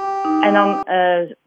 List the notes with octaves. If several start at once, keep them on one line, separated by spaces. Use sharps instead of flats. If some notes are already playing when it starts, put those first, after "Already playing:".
Already playing: G4
D#4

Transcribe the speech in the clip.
En dan uh,